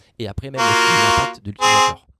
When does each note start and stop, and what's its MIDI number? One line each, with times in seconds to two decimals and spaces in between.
0.58 1.31 58
0.58 1.31 65
0.58 1.31 66
1.61 1.86 60
1.61 1.86 68